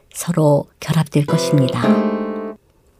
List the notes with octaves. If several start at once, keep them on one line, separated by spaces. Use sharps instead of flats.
C3 F3 B4
G#3 A3 D4 D#4 G4 C5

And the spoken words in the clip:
서로 결합될 것입니다.